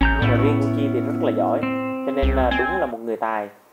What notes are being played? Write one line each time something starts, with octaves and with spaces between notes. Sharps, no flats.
A1 C#4 A#5 G6
A2 B3 C#4 E4
C4
C2
C4 G#5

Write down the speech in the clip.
Nhưng mà riêng của chi thì rất là giỏi. Cho nên à, đúng là một người tài